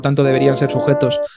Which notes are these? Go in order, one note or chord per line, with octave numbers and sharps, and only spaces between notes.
C#2 B2 G#3 B3 F4
D4